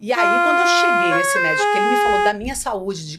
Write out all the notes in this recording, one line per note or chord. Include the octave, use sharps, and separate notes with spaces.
F4
C#5
C5
G#4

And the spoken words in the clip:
E aí, quando eu cheguei nesse médico, que ele me falou da minha saúde, de